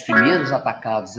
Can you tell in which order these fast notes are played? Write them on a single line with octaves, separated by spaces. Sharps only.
E4 C#4 F#4